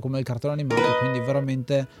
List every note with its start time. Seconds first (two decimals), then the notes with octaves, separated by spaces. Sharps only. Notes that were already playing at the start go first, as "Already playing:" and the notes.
0.71 A#4
0.77 B4
0.84 D#5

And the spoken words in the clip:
come il cartone animato, quindi veramente